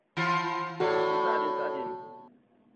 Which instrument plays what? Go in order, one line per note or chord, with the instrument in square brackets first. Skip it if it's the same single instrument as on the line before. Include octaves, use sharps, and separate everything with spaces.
[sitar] E3 F4
[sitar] A2 A3 [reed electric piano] F#4 A4 D5